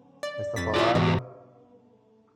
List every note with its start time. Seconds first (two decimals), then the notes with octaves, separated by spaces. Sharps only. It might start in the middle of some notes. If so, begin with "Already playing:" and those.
0.23 D5
0.56 F2 A6 B6
0.74 C3 E4 F4 G4 D5
0.95 E2 G#2 F#4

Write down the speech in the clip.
esta palavra,